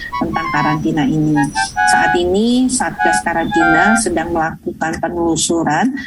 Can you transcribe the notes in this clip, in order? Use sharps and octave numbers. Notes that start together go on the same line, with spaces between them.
B5 C#6
C#6
C6
B5 C#6
G#5 A#5
G5 A5
F#5 G#5
F#5 G#5
G#5
F5 G5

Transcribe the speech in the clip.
tentang karantina ini. Saat ini Satgas Karantina sedang melakukan penelusuran